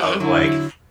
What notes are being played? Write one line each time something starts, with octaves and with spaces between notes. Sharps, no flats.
D3 F#3 E4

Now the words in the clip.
of like